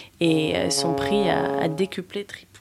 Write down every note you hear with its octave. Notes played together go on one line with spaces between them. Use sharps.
C#3
C#3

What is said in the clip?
et son prix a, a décuplé, tri-